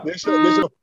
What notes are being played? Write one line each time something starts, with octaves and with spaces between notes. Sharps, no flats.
D#4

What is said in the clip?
Deixa, deixa,